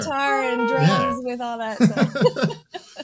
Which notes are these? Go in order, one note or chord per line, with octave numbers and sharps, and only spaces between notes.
G#4
A#4
A#4
C#5